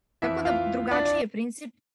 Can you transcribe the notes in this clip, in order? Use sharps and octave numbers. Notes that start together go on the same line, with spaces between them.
F2 E3 E4 E5
F4 F5
D4 D5
D5